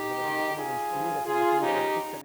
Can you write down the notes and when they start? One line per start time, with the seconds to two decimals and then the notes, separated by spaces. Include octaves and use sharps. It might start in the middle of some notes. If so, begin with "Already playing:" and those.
Already playing: D#4 G4
0.19 G#2 D#3
0.54 F4 G#4
0.90 G2 F3
1.24 F4 G#4
1.60 D#2 C#3 F3 D#4 G4